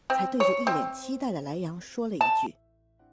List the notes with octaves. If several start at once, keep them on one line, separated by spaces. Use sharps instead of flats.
C4
C#5
C4
A5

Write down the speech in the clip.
才对着一脸期待的莱阳说了一句